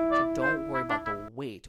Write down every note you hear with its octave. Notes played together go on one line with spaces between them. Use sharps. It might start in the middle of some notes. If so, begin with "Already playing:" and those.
Already playing: E4
D5
C5
E4
D4
E4